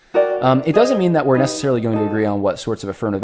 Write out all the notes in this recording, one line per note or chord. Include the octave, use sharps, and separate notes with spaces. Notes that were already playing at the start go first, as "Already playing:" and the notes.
F#4 A#4 D5 G5
G#4 C5 D#5
D#4 G4 B4
D#4 F#4 A4